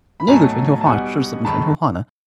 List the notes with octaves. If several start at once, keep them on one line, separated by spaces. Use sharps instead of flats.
B5
B1 A2 F#3 A3 G#5 A#5
A5
B1 B2 G3 F#5 G#5
G1 F#2 D#3 G#3 A5 B5